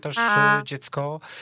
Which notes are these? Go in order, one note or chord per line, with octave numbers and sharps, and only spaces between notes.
A#3
G#3